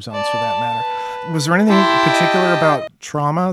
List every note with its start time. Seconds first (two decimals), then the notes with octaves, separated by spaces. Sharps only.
0.14 D5 A5
0.79 B4
1.69 E4 G4 G5 A5 C6
2.12 D#5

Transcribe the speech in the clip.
zones for that matter. Was there anything particular about trauma?